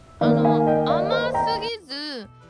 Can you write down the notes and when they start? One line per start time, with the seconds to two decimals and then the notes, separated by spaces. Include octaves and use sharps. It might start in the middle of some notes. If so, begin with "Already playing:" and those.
0.21 D#3 A#3 D5 F5
0.45 F5 G#5
0.66 D#5 G5
0.89 D5 F5
1.12 C5 D#5
1.34 G5 A#5